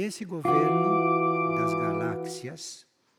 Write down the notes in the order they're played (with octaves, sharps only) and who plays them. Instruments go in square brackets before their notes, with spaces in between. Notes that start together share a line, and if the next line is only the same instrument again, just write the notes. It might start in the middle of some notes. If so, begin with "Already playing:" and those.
[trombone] E3 [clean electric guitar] F4 F#4 [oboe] D6